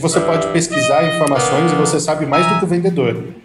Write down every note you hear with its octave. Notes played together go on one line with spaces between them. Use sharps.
G2 E5
D#5
A#3 B3 D4 D#4
E5 G#5 A#5